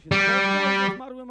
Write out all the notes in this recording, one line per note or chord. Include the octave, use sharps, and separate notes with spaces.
G3